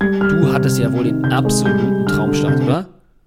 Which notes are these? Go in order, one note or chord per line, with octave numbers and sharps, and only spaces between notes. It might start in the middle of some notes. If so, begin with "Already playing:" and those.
G3 G#6
G3 F6
C3
C3
C3
D#3
C3 G6
G#3
G3 G6
G3
D3 F6
D3
C3 G6